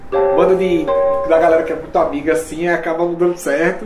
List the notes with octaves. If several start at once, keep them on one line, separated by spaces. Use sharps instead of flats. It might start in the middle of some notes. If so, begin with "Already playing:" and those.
G4 C5 C#5 F5 G5 A5
A#4 C#5 G5 C6